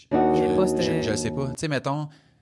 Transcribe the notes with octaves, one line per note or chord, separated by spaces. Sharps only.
D#2 D4 D#4 F#4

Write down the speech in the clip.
Il y avait je, pas cette- je, je sais pas. Tu sais, mettons, tu